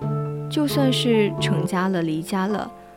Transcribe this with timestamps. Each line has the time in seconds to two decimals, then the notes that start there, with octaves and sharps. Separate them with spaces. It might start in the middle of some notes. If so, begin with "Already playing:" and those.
0.02 D3 A3 A4
0.70 D3 A3 G#4
1.26 E4
1.38 D3 A3 F#4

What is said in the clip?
就算是成家了、离家了，